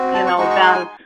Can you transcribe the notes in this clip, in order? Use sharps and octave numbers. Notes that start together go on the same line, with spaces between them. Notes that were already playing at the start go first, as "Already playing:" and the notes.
Already playing: C4 F#4
A5
C#6
G#3 D#4 F#4 C#6
C#6
C6
G#5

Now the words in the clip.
You know, than